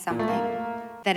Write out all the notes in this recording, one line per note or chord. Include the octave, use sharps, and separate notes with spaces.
A#2
A3
A#3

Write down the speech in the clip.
something that